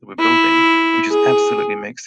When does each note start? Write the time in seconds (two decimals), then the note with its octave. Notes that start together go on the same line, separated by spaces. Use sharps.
0.19 E4
1.11 G#4